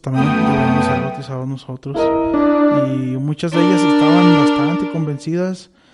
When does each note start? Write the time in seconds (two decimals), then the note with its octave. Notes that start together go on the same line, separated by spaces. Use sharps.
0.13 F#2 A3 B3 G5 D#6
1.94 E4 A#4 D#5
2.34 D4
3.52 D4 A#4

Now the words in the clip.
también deberíamos ser bautizados nosotros. Y muchas de ellas estaban bastante convencidas